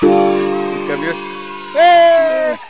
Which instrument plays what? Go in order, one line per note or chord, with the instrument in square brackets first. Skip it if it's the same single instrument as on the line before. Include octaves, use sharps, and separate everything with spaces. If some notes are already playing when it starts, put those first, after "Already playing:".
[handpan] G3 D4 F4 G4 A4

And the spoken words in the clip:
Sukamiyoshi. ¡Eh!